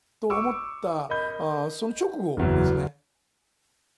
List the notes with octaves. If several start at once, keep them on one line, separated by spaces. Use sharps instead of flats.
C#6 D6 E6
A#4 D#5 B5 G6
F#1 E2 F#3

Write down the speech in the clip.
と思ったあその直後ですね。